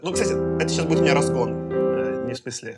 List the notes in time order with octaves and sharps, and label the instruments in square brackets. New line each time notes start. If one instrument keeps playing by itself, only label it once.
[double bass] E2 [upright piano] G3 C4 G4
[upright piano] G3 C4 G4
G3 C4 G4